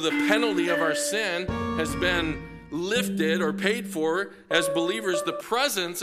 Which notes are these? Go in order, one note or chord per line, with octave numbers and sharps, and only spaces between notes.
D4
D5
F2 A3 A#3 C#5 D6
G#1 E2 C#4 A#4
G3
C#5
D5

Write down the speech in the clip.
the penalty of our sin has been lifted or paid for, as believers, the presence